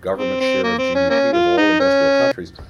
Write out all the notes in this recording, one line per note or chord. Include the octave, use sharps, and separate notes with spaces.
C4
C4
A#3
C4
C#4
A#3 C#4
F4
D#4
C#4